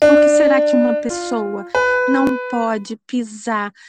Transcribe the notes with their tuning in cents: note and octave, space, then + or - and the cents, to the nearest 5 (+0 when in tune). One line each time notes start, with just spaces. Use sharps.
D4 +20
F4 +0
B4 +15